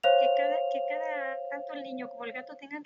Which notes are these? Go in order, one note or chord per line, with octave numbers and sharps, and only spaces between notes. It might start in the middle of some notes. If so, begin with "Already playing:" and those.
C5 C#5 F5 F7